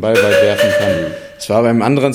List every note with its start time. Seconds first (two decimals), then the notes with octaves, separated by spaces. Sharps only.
0.15 B4
0.31 C#5
0.59 D5
0.69 D5
0.80 D5
0.88 C#5